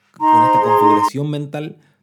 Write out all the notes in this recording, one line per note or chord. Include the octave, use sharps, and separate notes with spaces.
D#4 A#5 C6
C5
G#4
D#4